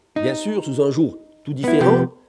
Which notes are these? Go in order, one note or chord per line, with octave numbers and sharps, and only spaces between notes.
D#4
B3 E4
C3 F3 B3 G4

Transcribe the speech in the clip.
bien sûr, sous un jour tout différent,